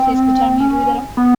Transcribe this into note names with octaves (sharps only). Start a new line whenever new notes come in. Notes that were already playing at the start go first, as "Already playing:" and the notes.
Already playing: C4
C#4
B3